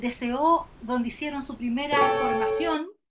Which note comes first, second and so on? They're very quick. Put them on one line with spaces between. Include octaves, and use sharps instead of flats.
C#5 A4 G5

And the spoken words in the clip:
DCO, donde hicieron su primera formación